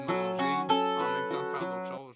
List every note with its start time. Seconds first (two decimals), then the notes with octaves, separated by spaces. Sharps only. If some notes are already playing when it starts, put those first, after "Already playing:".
Already playing: C#4
0.08 F#3 A4
0.39 C#4 F#4
0.69 C#4 A4
1.00 B4
1.31 F#4
1.61 F#3